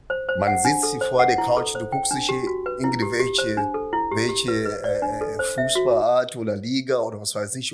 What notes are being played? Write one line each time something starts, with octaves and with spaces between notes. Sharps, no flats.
C5
C5
F#5
D4
A4
C5
F#5
E4
A4
C5
G5
D4
G4
F#4
B4
E4
G4
G4
C5
D4
A4
E4
G4
G4
B4
B4
D5
D4
A4
C5
E5
F#4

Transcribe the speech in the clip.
man sitzt hier vor der Couch, du guckst dich hier irgendwelche welche äh, Fußballart oder Liga oder was weiß ich.